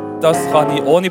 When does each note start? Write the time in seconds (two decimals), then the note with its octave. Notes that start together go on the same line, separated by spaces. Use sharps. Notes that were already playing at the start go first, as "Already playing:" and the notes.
Already playing: G#2 D#3 F#3 B3
0.33 C#3 F3 G#3 A#3
0.51 A3
0.69 A#3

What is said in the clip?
das kann ich ohne